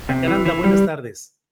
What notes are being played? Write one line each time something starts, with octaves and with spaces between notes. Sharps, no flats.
C3
E3
E3
G3